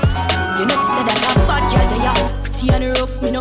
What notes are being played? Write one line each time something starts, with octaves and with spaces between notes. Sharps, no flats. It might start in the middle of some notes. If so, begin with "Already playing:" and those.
C#2 F#5 A#5
F#6
F#3
E6
C#2 D#6
C#6
B2 G#5 B5
C#2
F#3
B5
F#3 F#5 A#5
E2
G#5
A#5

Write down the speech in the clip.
you know, she said that a bad girl they are Pretty and rough, me no